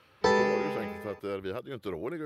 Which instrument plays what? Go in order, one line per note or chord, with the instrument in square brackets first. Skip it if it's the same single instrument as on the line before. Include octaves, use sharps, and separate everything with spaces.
[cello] G#3 [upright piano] G4 [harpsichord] A4 A5 [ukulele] B4